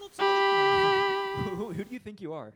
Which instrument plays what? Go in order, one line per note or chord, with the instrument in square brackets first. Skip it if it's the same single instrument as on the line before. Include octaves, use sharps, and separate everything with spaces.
[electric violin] G4 B5